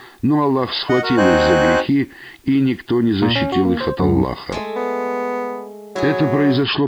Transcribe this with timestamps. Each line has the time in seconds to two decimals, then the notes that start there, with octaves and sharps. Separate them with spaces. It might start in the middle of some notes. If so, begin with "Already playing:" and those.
0.89 D#5 F#5
1.03 F#4 A#4
1.17 C4 D#4 F#4 C5 G#5 F#6
3.22 A#2
3.35 C#4
3.52 F#4
3.65 A#3
3.81 C5
3.99 F#2
4.52 G#3 A3
4.76 B3
5.96 F#3 E4 G#4